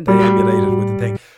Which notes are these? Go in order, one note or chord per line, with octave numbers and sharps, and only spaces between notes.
G3 F#4
A2
A2
A2